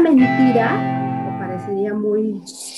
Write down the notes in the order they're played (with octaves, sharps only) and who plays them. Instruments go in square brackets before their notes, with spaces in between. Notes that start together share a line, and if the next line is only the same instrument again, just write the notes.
[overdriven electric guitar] A2 E5 [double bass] C3 [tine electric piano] F3 A3 C4 [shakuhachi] G5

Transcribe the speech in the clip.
mentira o parecería muy